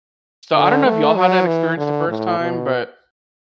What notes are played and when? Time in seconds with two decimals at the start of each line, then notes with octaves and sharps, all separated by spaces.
0.54 D3
0.85 A3
1.16 F#3
1.47 E3
1.77 D3
2.08 A2
2.39 B2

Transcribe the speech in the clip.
So I don't know if y'all had that experience the first time, but